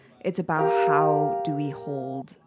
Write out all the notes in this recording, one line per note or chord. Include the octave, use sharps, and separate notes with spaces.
G4 A#4 F5 G5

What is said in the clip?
It's about how do we hold